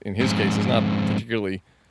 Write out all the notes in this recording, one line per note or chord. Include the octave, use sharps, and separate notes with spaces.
F2 G#2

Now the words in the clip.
in his case, is not particularly